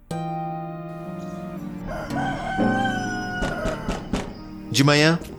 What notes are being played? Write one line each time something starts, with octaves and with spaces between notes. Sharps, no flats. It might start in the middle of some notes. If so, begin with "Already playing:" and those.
E3 F4 D#5 G5
F#3
C#3 F3 A#3
A#2 F#3 G#3 C4 D4 G#4